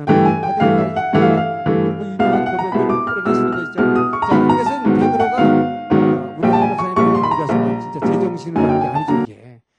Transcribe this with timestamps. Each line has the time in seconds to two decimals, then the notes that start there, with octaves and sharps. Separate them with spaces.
0.07 G2 E3 A3 G5
0.25 G#5
0.43 G5
0.60 G2 E3 A3 F5
0.78 E5
0.96 F#5
1.13 G2 E3 A3 F#5
1.22 F5
1.30 E5
1.37 F5
1.66 G2 E3 A3
2.19 C2 B2 G#3 B3 F5
2.33 F#5
2.46 F#5
2.59 A#5
2.72 C2 B2 G#3 B3 B5
2.89 D6
3.07 F6
3.25 C2 B2 G#3 B3 E6
3.52 F6
3.78 C2 B2 G#3 B3 F6
3.96 D#6
4.13 C#6
4.22 A#5
4.31 G#2 D#3 F#3 B3 B5
4.49 A#5
4.66 A5
4.85 G#2 D#3 F#3 B3
5.01 G5
5.20 F#5
5.38 G#2 D#3 F#3 B3 F5
5.90 G#2 D#3 F#3 B3
6.43 A#1 A#2 G3 G5
6.53 A5
6.61 G#5
6.79 C#6
6.96 A#1 A#2 G3 C#6
7.14 C6
7.23 B5
7.31 A#5
7.49 A#1 A#2 G3
8.02 A#1 A#2 G3
8.56 F#2 D3 F#3 A#3 D#4 G#5
8.69 G5
8.81 G#5
8.95 A5
9.08 D3 F#3 A#3 A#5